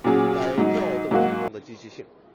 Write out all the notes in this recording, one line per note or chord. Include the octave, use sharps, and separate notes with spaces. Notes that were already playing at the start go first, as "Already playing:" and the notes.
A#2 F#3 C#4 G#4
G#2 F#3 D#4
G#2 F#3 A#3 F#4